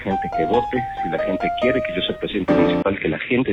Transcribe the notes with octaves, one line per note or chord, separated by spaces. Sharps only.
G5
F5
G#5
G5
G5
D#5
F5
D#5
F2 D3 F3 D5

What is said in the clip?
gente que vote, si la gente quiere que yo sea presidente municipal, que la gente